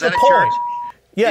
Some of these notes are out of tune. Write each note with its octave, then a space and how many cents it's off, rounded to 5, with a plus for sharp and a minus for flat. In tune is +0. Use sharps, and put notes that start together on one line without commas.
B5 -45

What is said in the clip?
the a point. church? Yeah,